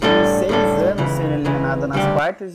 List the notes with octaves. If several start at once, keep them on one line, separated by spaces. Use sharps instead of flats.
A2 G3 D4 A4
A2 G3 D4 A4
C#2 C#3 E3
C#2 C#3 E3
D2 C#3 G3 D4 G4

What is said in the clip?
de seis anos sendo eliminado nas quartas